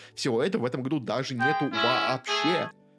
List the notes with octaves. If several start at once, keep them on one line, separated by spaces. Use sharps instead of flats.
G#3 G5
G#3 C#4 E4
A3 G#4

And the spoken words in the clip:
Всего этого в этом году даже нету вообще